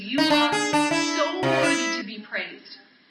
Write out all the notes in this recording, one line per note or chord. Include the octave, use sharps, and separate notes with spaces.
D#4
D4
G#4
D4
E4
C3
E4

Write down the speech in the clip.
You are so worthy to be praised.